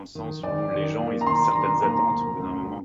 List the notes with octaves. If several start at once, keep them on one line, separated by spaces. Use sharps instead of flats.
D#3
D#3 D5
D#3
A#3
A#5
D#3 C6
D#3 A#5
A#3 A#5
D2
D2